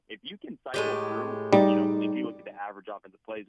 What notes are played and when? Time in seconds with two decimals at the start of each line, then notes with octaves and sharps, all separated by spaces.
0.74 A2 G#3 G4
1.53 G3 D#4 D5